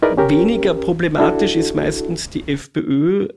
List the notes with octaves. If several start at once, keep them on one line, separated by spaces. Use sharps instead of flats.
D#4 E4 G#4 A#4 B4 D5
C#4 G4 A#4
D4 E4 F#4 A4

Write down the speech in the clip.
weniger problematisch ist meistens die FPÖ